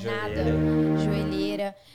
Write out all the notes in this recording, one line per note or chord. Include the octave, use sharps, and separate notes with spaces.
D#2 D#3